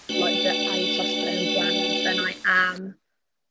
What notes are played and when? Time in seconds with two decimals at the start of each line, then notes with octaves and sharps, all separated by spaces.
0.09 A3 D4 F#4 B4 D5 G5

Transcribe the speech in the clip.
like the ASOS own brands than I am